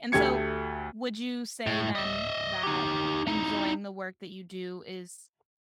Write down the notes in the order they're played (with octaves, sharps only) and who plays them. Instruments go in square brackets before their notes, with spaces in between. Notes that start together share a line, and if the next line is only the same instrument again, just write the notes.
[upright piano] D2 A3 G4 G#6 C#7
[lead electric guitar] A2
D#5 E5
D#4 G4
D#4 E4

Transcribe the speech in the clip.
And so, would you say then that enjoying the work that you do is